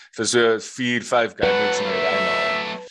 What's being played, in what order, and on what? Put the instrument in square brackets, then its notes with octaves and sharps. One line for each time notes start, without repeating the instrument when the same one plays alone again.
[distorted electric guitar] F#3 A3 [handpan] B4 [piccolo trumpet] F#5
[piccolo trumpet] E5